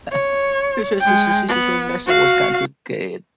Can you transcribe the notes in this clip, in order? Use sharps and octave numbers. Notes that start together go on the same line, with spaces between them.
C#5
G#3 G5
B3
F#4 F5